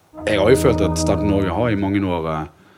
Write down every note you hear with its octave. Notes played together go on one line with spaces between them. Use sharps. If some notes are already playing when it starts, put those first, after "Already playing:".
E2 D#4